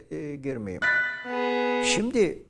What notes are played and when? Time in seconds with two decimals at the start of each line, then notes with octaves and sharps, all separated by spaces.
0.82 F#6 A6 B6
1.26 B3 G#4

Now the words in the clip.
e, girmeyeyim. Şimdi